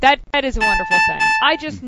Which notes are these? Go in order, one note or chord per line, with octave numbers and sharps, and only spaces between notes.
A5
A5
A5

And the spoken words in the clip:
That that is a wonderful thing. I just mm.